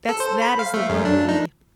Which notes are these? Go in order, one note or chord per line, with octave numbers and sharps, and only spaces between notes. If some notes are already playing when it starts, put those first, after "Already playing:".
A4
C5
B5
F5
A3
F#2
D4
D#4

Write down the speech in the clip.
That's that is the world we